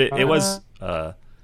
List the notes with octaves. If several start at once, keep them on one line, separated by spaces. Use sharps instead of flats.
C#3
G3
C3
G3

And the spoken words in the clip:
it, it was uh,